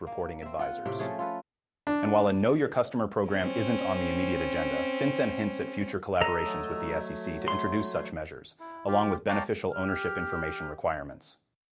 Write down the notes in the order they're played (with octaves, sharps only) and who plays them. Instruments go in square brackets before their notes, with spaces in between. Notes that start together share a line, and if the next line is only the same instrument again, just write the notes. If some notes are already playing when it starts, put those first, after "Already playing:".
[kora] A#3
C4 E5
F4 F#5
A2 C3 G5
F3 A3 C#4 G#4
F4 A4 B4
[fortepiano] D4
[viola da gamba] C4 C#4
[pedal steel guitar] A4 D#5 A#5
[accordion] F#3 A3
[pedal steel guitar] C6
[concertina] E4
F4 G4
C#5 D5 F5 G5 A5 A#5
[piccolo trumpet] G4 [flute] F6